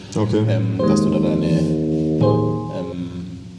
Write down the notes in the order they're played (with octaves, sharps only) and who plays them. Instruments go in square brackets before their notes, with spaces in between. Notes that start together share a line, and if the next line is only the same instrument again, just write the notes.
[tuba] D#2 [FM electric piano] G#3 C5
[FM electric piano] G#4 C5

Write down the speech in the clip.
Okay. ähm, dass du da deine, ähm,